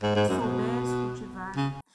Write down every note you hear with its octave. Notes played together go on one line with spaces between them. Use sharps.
G#2
G#2
F#2
B2
C#3